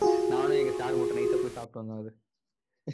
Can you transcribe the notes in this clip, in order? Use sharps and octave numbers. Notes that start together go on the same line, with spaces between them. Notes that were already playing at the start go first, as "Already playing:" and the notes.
F4 F#4 G#4